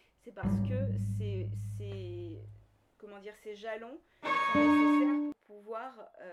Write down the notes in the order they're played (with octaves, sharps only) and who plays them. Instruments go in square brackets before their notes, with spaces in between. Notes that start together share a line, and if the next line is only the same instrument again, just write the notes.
[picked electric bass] G#1 F#3 G3
[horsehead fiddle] D#4 C#5
[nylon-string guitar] D4